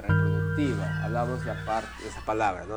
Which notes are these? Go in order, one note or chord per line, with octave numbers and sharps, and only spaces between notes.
G2 D#3 A#4 B5 F6 G6